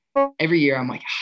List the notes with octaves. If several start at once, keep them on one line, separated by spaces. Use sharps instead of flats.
C#4